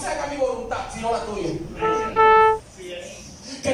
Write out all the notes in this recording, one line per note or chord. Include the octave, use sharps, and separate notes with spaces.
A4
A4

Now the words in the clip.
se haga mi voluntad, sino la tuya. Que